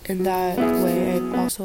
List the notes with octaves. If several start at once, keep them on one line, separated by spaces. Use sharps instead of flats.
F#3
B3 E4 G#4
F#3
B3